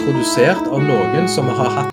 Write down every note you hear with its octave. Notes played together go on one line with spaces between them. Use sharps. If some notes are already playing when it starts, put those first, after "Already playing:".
Already playing: A3 D#4 E4
D#4
A3
D#4
G#3 F#4
A2
G#3
A2 F#4
G#3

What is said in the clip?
produsert av noen som har hatt